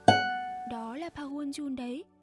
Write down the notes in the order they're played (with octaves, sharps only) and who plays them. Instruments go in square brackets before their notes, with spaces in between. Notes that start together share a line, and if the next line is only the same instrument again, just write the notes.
[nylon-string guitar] F#5